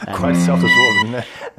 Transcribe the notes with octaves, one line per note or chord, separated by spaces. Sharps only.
F2
B5